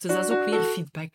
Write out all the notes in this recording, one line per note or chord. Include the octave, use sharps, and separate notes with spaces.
D4 F#4
D4 F#4
F#4 A4